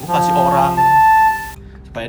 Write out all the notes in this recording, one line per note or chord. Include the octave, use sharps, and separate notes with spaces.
F3
A5